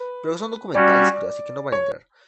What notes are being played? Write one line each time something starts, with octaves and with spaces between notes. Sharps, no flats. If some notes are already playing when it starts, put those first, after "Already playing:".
Already playing: B4
G3 C#4 F#4 D5
C#5